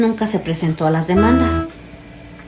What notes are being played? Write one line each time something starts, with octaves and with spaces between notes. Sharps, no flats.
E2 E4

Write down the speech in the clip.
nunca se presentó a las demandas